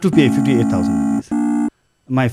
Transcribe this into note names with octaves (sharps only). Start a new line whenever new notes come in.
A3 C#4
A#3 D4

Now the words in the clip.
to pay fifty eight thousand rupees my